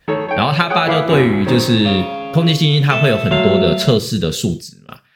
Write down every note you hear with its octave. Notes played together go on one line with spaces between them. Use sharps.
D#3 A4 C#5
C#5 G5
C#5 F#5 G5 D#6
E3 E4 B4 F5 D6
C#2 F#2 B2
D#3 C4 C#4
C#3 C#4
A4 E5
F#3 A3 F5